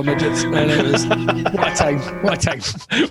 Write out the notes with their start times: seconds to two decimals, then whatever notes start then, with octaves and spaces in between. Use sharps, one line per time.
0.07 B2 E3 F3 D#4 E4
1.58 F3 F#3 G#3 D4 D5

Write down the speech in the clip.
of midgets and it was what a time. What a time.